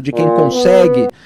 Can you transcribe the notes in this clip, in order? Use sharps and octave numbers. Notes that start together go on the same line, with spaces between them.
A#2
B3